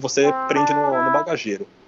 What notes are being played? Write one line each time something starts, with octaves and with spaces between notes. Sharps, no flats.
C4
D4
E4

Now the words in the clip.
você prende no, no, bagageiro.